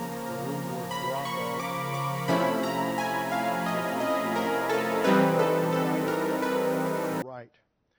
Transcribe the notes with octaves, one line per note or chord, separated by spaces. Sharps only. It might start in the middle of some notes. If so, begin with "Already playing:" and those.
Already playing: C#3 F3 A#3 A#5
B5
C#6
D6
D6
C3 F3 A3 C#4 E4 B5
A#5
G#5
F5
D#5
D#5
A#4
A4
E3 G3 C4 D#4 B4
A4
A4
A#4
B4